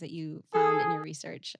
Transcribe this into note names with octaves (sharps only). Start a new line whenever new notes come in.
G#4 A4